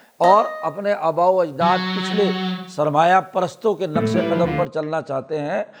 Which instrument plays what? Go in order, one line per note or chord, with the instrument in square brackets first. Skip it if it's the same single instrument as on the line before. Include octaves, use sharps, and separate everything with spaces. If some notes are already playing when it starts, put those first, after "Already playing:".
[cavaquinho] D#5
[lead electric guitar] F#3
[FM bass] A2 [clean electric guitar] A3
[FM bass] G3 [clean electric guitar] E4 G4 B4
[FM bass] F3
[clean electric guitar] D2 F4 [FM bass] D3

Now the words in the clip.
اور اپنے آبا و اجداد پچھلے سرمایہ پرستوں کے نقش قدم پر چلنا چاہتے ہیں